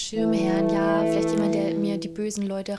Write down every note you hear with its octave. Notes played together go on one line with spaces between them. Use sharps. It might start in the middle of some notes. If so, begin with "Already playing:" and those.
E3 A3